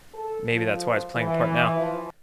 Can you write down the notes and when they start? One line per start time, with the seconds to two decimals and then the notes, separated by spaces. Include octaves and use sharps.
0.14 A4
0.51 F3
1.16 E3
1.76 F3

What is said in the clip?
maybe that's why it's playing a part now.